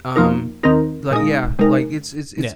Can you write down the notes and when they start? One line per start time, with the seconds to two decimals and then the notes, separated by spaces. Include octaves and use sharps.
0.16 F2 F3 A#3 D#4 A#4
0.63 D#2 D#3 C4 D#4 A#4
1.11 A#2 G#3 D#4
1.59 C3 G#3 D#4 A#4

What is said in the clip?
Um, like yeah, like it's it's it's Yeah.